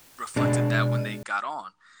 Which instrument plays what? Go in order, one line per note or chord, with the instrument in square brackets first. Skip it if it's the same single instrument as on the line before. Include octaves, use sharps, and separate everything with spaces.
[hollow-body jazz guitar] B2 G#3 D4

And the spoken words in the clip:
reflected that when they got on